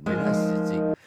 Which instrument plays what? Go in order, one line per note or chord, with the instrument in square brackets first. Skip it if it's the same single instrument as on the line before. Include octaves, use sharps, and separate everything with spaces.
[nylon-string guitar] F3 G#3 [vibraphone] D#4 A#4 D#5
[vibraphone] D#4 A#4 D#5